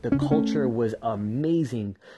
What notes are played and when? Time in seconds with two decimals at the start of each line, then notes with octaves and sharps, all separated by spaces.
0.12 D2 C#3 C#4
0.22 D4
0.31 A3 C#4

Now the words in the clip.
The culture was amazing.